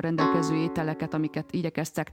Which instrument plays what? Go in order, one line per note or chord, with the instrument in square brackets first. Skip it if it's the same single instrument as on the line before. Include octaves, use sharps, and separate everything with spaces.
[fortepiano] C#4 C6 [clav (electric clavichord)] F#4 A4 C#5